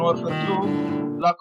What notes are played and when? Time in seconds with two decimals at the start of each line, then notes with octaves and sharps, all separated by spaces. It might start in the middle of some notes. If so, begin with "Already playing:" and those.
Already playing: C3 G3 A3
0.11 A#2
0.29 A#2 D#3
0.41 A2
0.53 G2
0.65 A2 D3
0.76 G2
0.89 A2
1.01 A#2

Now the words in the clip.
Warfare 2 Black